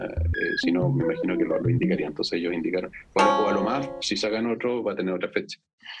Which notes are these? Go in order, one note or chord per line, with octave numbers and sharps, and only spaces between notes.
E2
G#6
C4
C#3
B4
E4
C#5
B2
F#3
F3 C#4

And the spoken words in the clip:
Eh, si no, me imagino que lo, lo indicarían. Entonces ellos indicaron, o, a lo más, si sacan otro, va a tener otra fecha.